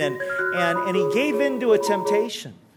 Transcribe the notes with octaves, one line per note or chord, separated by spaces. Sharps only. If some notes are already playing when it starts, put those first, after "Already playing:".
F#4 A#6
C#5 G#6
F6
F#4 F#6
C#5 D#6
F4 B5
G#4 C#5
F4
G#4 C#5
F4
G#4 C#5
B5
F4 A#5
G#4 C#5